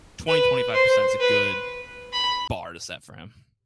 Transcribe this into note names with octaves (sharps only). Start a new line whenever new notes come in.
B4
C5
B4
B5